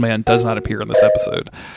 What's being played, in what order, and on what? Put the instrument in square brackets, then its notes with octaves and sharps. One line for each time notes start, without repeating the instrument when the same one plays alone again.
[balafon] F#4 A#4 F#5
B4 C5 D#5 E5